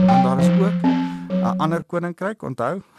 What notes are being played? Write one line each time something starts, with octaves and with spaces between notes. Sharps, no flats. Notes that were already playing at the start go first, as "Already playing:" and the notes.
Already playing: F#3
G5
F3
C4
F#3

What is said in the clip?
Want daar is ook 'n ander koninkryk, onthou,